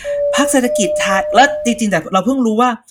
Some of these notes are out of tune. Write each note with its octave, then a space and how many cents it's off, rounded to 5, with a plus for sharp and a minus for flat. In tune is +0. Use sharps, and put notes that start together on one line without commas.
D5 -35
D5 +45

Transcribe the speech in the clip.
พักเศรษฐกิจไทยแล้วจริงๆ แต่เราเพิ่งรู้ว่า